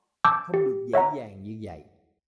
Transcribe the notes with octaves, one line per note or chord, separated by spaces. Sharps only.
A5 D6 E6 G6
G4
C#5 E5 F#5 A#5